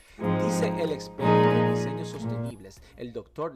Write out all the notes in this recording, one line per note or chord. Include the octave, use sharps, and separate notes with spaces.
G#2 F3 G#3 C4 D#4
A#2 F3 G#3 D#4 G#4
A#2